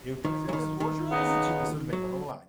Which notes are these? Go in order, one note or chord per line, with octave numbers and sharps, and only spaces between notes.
D#3
F#3
D#3
D#3
C#3 B3 D#4
F#3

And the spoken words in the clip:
Eu também Você gosto nojo, vários, é ridículo. Mas tudo bem, mas vamos lá.